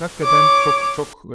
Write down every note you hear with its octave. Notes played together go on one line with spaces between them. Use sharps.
C#5 D6